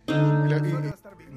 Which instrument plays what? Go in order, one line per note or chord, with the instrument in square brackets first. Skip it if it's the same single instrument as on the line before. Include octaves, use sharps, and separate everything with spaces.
[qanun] D3 D#4